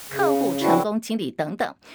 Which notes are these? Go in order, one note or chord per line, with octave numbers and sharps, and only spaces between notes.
C#3
E3 F#3 C4 D4 E4 F#4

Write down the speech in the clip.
客户成功经理等等，